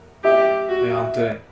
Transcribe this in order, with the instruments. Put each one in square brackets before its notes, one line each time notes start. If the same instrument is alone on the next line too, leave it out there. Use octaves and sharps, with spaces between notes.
[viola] G4 [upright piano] E5
[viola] F#4